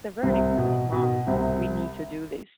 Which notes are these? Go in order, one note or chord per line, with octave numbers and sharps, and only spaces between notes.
C2 C3
B2
B2
C2 C3